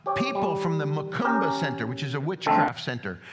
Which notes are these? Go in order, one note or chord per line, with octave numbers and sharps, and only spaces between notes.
G4 C#5 G5
G3
C#4 G4 A#4
D3 D#3 F3 A3 C4 A4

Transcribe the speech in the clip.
people from the Macumba Center, which is a witchcraft center.